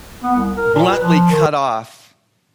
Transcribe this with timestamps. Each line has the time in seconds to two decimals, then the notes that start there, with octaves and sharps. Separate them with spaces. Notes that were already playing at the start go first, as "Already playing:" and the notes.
0.22 B3
0.36 C2
0.56 A#4
0.74 A#2
0.91 B4
1.02 F3
1.30 D#3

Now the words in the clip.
bluntly cut off,